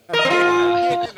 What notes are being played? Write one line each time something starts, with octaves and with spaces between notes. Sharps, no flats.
A#4
D#5
C4
F4